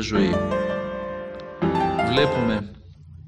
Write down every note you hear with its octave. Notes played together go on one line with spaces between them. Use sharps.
G2 F3 A3
D5
C5
D5
F2 E3 G3
A5
G5
F5
C5
B4